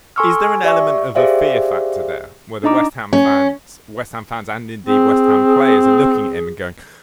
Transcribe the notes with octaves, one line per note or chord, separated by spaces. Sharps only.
A4 G#5 C6 C#6 E6 F6
G#5
G4 D5 E5 C#6
G4 G#4 C5 D5 E5 F5
D4 D#4 D#5 A#5 D6
C#4
C4 G#4